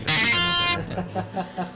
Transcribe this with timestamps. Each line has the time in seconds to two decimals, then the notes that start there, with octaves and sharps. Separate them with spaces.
0.09 D#3
0.17 A3
0.25 A#3
0.32 F4